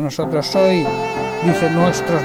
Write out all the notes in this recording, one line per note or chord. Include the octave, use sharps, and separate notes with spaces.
C2 C3 F3 C4
C3 G3 F4 A4
C2 C3 F3 A3 F4
C2 C3 G3
A2 G3 D4 F4 G4
C2 C3 A3 C4 G4